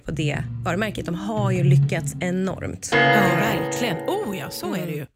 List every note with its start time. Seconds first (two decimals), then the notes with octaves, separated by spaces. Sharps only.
0.10 C#2
0.36 A#2
0.73 F4
0.97 D#4
1.37 B2
1.55 C#3
1.82 D3
1.98 C4
2.50 F#2
2.92 A2 C#3 A#3 B3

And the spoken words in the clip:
på det varumärket. De har ju lyckats enormt. Ja, de gjort. verkligen. Oh ja, så är det ju.